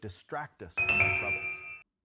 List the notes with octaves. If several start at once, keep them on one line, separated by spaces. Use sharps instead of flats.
D#7
E7
D7